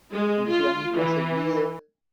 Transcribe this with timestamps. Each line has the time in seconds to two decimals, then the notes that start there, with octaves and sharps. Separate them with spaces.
0.12 G#3
0.48 F4
0.96 E3